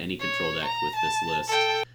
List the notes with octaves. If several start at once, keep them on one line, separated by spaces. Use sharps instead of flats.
C#5
A#5
A5
A4 G5